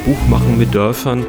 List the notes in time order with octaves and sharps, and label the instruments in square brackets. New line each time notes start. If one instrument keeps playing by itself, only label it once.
[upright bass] B1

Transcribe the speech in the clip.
Buch machen mit Dörfern,